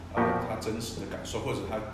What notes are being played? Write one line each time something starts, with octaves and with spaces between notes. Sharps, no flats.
A#2 F3 A#3 B3 F#4 G4